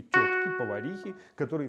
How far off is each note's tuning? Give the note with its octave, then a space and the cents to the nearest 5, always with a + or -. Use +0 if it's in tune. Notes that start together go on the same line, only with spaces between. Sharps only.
F#4 -5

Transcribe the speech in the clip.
тетки, поварихи, которые